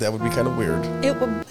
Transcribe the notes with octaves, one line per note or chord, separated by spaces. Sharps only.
E2 F4
E3 A#3 E4 F4
E2